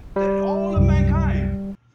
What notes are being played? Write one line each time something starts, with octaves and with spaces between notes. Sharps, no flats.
G3
C2 F#2